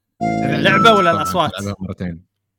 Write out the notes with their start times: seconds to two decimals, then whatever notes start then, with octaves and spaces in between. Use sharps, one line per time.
0.21 A1 F5
0.71 E6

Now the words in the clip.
اللعبة ولا الأصوات؟ تلعبها مرتين.